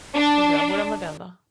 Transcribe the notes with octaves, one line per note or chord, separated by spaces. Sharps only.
D4